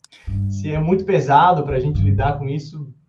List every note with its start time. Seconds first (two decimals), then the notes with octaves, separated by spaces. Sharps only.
0.27 G2
0.75 F2
1.70 F2
1.95 G2
2.18 A#2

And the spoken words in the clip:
se é muito pesado para a gente lidar com isso,